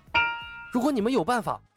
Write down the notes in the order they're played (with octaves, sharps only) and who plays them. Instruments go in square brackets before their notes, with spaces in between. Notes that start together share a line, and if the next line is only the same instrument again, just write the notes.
[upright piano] A#5 F6 D7 E7 F7